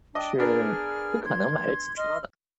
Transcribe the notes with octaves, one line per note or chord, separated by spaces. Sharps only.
D4 D#5 G5 D#6
B3 D4 G#4 A#4 F6
C6 G#6
D#5 C6 F6